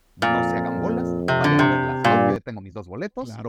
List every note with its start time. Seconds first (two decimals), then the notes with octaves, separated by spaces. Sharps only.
0.22 F2 A#2
1.28 C3
1.44 D3
1.59 C3
2.04 G2 A#2